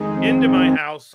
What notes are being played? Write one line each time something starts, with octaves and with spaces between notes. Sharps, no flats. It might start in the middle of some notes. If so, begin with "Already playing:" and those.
Already playing: F2 D#3 G#3 D#4 G#4
C4